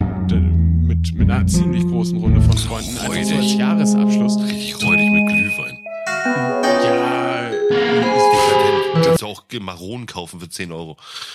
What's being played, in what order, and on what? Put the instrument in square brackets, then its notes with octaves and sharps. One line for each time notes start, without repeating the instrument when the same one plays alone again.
[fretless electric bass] F#2
E2
A#1 F2 G3
F3
A1 D#2 A2
[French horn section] C3 G#3
[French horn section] G#3 [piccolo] D#7
[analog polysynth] E5
[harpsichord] F#4 F5
[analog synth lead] B3 [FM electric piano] G5
[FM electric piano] G#4 C#5
[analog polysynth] C#4 F4 [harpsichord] D#4 D5 G5 [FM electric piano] C#5 G#5
[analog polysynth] E6 F#6
[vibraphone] G#4
[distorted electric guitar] A#3 B3
[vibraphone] G#4 C5 B5 [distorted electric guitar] G#5
[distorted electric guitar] G4 G#5
[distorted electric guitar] E3 [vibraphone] E4 B4